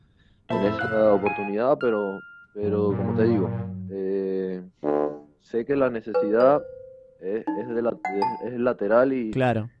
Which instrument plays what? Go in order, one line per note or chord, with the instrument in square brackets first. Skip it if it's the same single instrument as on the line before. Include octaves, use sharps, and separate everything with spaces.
[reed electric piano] A#2 A3 [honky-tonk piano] C5 A5 B5 [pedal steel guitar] E5
[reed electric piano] F2 A2 E6
[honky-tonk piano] C2 F5 [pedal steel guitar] F#6
[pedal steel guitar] G#5
[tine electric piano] F6
G2 F#3
[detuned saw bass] A#2
[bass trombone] D2
[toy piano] B4
C5
D#4
F#5
A5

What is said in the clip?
en esa oportunidad, pero, pero como te digo, eh, sé que la necesidad es, es, de la- es- es lateral y, Claro.